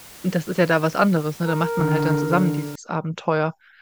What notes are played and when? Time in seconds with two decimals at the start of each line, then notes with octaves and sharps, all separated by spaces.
1.43 A#4
1.79 D3
2.29 D3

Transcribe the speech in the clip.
das ist ja da was anderes, ne? Da macht man halt dann zusammen dieses Abenteuer.